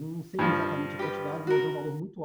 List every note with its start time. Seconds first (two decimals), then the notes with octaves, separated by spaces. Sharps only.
0.39 G2 F3
0.99 G4 B4
1.47 F#4 A#4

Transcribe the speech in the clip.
não sei exatamente a quantidade, mas é um valor muito